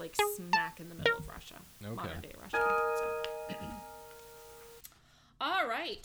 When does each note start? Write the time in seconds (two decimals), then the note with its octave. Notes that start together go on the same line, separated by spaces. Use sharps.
0.19 G#4
0.53 A5
1.06 A#4
2.53 A#4 D#5 G#5